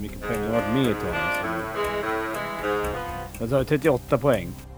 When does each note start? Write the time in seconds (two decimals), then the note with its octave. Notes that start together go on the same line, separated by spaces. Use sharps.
0.22 G#2
0.52 F3 G#3 D4
0.82 G#2
1.13 F3 G#3 D4
1.43 A2
1.72 E3 G#3
2.02 A2
2.33 E3 G#3
2.63 G#2
2.92 F3 B3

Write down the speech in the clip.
mycket poäng. Men de har varit med ett tag nu. Så nu... Vad sa du? 38 poäng?